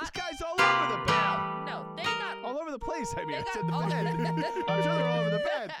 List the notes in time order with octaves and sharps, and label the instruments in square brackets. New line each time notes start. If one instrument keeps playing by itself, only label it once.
[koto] G5
C3 A#3 F4 G4 B4 D5
E3 G3 A3 G4 B4
A#4 D#5
[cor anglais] A#4
[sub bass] E3
[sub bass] E3 [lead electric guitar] D5